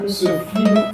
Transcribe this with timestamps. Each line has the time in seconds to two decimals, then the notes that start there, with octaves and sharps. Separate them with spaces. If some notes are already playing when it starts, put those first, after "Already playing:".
0.26 D#5
0.55 E5
0.65 D#5
0.76 E5